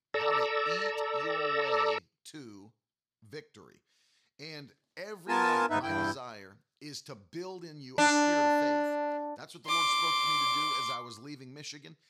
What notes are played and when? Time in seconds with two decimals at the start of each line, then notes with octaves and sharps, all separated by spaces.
0.14 A4 D5 A#5 E6
5.28 B3 F4 A#4 G#5 A5
5.70 D#2 G#2 B3 D#4 B4 E5
5.83 E2 G2 E4 G5
7.98 D4
9.67 C6 D6